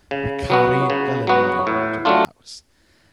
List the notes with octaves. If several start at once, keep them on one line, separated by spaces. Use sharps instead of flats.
C#3
F#3 B3 F#4
C#3
F#3 B3 F#4
A2
F#3 A3 D4 F4